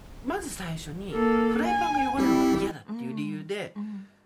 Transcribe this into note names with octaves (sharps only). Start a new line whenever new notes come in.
A#3 A4
G#5
C2 G3 C4 E4 G4